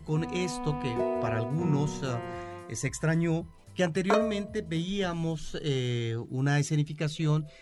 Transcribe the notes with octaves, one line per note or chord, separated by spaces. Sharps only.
B3
F#4 A#4 E5
A#2 F#3
F3
A3 D#5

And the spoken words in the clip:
con esto que para algunos eh, se extrañó, que anteriormente veíamos eh, una escenificación